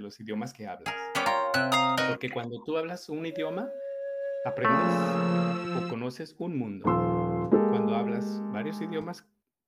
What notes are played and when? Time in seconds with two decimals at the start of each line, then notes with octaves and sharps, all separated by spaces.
0.86 G#4 A#4
1.15 G3 B3 C#4 C#5 G5 D6
1.26 F4 C#5 G5 A#5
1.54 C3 E5 G5 F#6
1.72 F5 A#5 D#6
1.97 D#4 F#4 A#4 B4 D#5
3.30 C#5
4.65 A#2 C#3 F3 A3 E6
6.84 D#1 F3 C6 E6
7.51 G#3 A#3 G4 A4